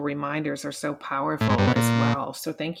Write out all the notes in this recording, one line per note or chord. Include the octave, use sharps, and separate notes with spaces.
A2
G#2
G2
B2
A#2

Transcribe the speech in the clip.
reminders are so powerful as well. So thank